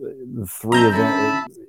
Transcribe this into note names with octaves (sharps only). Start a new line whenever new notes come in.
C4 D#5 E5 A5 A#5 G6
D3 C#4 E5 A5 B5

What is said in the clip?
the three of them,